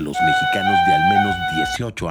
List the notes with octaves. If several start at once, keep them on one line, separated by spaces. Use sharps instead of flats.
F#5
G5
F#5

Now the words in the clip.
los mexicanos de al menos 18